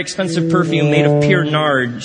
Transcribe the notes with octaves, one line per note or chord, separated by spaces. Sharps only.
E3
D3
C3